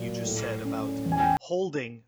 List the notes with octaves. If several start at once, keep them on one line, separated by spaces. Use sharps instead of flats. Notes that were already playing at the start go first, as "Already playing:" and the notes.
Already playing: A#2 F#3 D5
A2
C#4
E2
G#5
G5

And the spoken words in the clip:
you just said about holding,